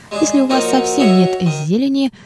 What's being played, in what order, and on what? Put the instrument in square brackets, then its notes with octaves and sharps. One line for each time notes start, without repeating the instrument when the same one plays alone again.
[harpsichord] G#3 D4 G#4
F3 F#3 A#3 D#4 F#4 A#4
F#4 C#5 D#5 E5
D#3